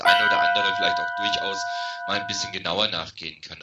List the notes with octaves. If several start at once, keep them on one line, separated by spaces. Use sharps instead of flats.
F5 B5 F#6 G6